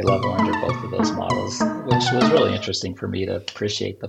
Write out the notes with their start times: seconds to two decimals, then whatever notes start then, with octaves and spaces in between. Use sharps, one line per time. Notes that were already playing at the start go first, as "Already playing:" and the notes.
0.07 B2 C#6
0.23 B5
0.38 A3 B5
0.42 D#4
0.53 A5
0.68 B2 C#6
0.99 A3 D#4
1.30 B2 B5
1.60 A3 D#4
1.91 B2 A5
2.06 F#5
2.21 A3 D#4 D#5
2.37 D#5